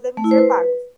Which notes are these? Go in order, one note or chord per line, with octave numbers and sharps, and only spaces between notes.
A3
E4
C5
B4